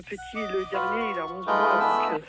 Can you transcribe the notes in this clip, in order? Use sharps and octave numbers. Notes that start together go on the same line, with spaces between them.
F#5
D#5 D6
F4 F#4 B4
C#6
G#3 A3 D#4 F4 B4 G5
A3 B3 B4 E6